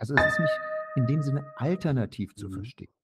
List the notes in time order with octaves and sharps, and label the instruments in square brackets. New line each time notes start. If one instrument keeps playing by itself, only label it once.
[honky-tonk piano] D#5 A6